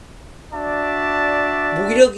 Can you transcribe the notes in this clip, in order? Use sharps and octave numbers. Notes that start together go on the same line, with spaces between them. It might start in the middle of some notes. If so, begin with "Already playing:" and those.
D4 F#4 D5 E5 A5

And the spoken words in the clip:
무기력